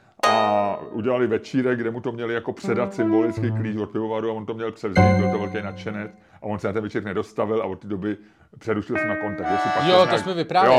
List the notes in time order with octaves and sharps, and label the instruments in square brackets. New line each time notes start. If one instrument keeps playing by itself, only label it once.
[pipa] G#3 A#3 D#5
[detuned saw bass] G3
E4
A2
[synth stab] G2 F#3 C5 F#5 C7
[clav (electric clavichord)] D#4
[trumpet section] D4 E4 [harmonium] F#5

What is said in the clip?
a udělali večírek, kde mu to měli jako předat symbolický klíč od pivovaru a on to měl převzít, byl to velký nadšenec a on se na ten večer nedostavil a od té doby přerušil jsem na kontakt. Jestli pak Jo, se to jsme vyprávěli.